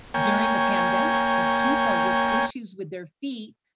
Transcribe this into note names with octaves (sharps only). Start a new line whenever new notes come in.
A#3 C#5 G5 G#5